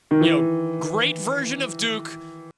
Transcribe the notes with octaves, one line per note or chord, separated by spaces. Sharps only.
D#3
E3